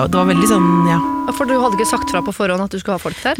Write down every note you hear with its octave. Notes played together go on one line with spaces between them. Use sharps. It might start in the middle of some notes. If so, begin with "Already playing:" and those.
Already playing: B3
C#4 D#6
D#6
E4 C#6
C#6
C#4 B5
C#4
D#4
D#4
D#4 B5
D#4
C#4